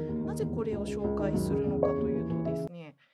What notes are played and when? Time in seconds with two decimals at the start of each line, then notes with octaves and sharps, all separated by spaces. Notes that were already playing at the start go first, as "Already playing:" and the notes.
Already playing: E2 D#3 A#4
0.09 D#2
0.24 D#3
0.41 E2
0.56 C#3
0.72 C#2
0.87 C#3
1.04 C#2
1.19 D#3
1.34 F#2
1.51 C#3
1.67 E2
1.82 C#3 C#5
1.98 D#2
2.14 E3
2.30 E3
2.45 C#3 E5